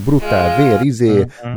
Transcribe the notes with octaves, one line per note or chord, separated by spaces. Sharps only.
G#3 F4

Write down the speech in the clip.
brutál vér, izé, uh-huh.